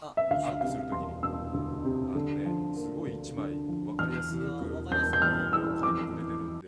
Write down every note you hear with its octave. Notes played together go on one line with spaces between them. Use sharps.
E5
D2 F5
C3 F5
E1 C6
E1 E6
D2
C3
D3
F3
A#3
D2
D3
F3
E2 F6
E3
E1
E1 G6
G6
E2 F6
E3 E6
F2 D6
E3